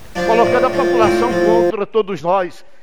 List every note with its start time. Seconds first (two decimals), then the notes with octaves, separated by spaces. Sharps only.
0.15 F3 D4
0.44 A2
0.73 F3
1.02 A2 C4
1.31 F3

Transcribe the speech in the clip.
colocando a população contra todos nós.